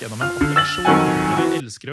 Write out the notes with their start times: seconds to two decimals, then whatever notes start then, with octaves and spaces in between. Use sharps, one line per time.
0.21 F4 F6
0.41 D3
0.56 E6 A6 F#7
0.85 F2 D#3 F#3 F#5 G#5
1.37 E3 F#4